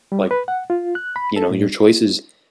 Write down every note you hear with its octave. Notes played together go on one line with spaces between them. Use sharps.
G3
B4
F#5
F4
F#6
B5
A4
A2